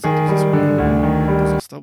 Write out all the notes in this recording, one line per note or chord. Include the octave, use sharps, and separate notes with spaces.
D#3 G#4
G3
D3
D2
D#3
G3